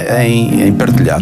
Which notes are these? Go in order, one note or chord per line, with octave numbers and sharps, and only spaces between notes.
C3 F5
D#3 G3 A#3 D4
C3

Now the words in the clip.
em, em partilhar.